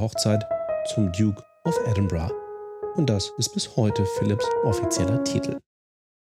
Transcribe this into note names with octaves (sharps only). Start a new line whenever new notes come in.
E5
E5
E5
D#5
A#4
B4
G#4
G#4
A#4
B4
B4
A#4
A#4
F4
E4
C#4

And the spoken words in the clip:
Hochzeit zum Duke of Edinburgh. Und das ist bis heute Philipps offizieller Titel.